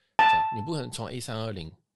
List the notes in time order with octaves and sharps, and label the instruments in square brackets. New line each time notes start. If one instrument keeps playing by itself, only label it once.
[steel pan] A5